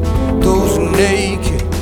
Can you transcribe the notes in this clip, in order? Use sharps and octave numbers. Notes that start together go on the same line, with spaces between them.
A3 C4
G3 G#3 D#4 B4
F#2 B2 G4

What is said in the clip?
Those naked,